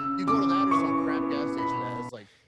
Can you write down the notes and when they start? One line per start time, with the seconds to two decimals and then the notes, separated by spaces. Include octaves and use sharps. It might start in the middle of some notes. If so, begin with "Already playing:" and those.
Already playing: C#3 E6
0.27 C#3 D6
0.71 E3 C#6
1.15 B3
1.58 B2 B5